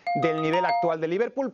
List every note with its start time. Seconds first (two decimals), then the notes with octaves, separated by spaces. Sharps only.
0.07 F5
0.23 D#6
0.38 D#6
0.53 A#5
0.69 F5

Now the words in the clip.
del nivel actual de Liverpool.